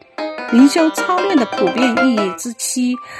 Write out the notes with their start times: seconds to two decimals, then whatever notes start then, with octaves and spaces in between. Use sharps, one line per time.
0.18 D#4 G#4
0.38 B3
0.48 A#4
0.59 G3
0.78 G3 B4
0.97 G3 A#4
1.18 G3 C5
1.30 D5
1.37 G3 C#5
1.52 G5
1.58 C4
1.67 G5
1.78 E3 F#5
1.97 C4 F5
2.17 E3 E5